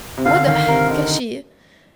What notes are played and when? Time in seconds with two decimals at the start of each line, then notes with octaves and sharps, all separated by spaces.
0.18 C3
0.25 D3 F5
0.46 D#3 F5
0.68 C3 A#4
0.88 D3 D#4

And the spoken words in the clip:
وضح كل شيء